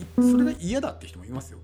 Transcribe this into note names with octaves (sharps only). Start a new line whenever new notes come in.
B3